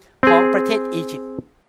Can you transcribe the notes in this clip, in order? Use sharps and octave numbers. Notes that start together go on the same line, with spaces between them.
C4 G#4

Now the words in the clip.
ของประเทศอียิปต์